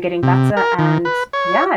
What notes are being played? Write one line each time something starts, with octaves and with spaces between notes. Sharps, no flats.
C3
A#4
D#3
B4
C#5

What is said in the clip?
getting better and yeah